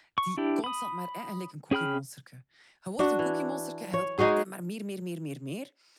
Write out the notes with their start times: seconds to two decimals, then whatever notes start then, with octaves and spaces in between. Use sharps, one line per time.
0.18 C#6
0.37 D4 E4 G4
0.64 B5 D#6
1.71 C#4 G#4 G5 B5 F6
2.99 D4 F#4
3.19 E3
3.94 C#5
4.18 G#3 D#4 F#4 G#4